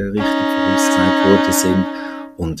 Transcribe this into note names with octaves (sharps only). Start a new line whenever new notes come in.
C#4 D#4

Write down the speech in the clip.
richtig vorausgesagt worden sind. Und